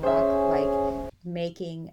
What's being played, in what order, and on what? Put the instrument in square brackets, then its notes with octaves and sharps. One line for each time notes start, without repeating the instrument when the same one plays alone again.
[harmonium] C#4 G#4 [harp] C5 E5